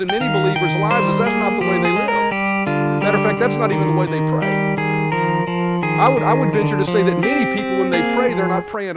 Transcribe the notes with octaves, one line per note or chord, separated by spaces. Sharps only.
G5
D#3 F5
D#3 G5
G3 C5
A#3 G#4
F3 G4
G#4
G#3
A#4
G3 G4
D3 F4
G3 G4
D3
D#3
D#3
G3 G4
D#3 G#4
F3 A#4
F3
D#3 G#4
D#3
D3
F3
C4 G4
C4
A#3 G#4
F3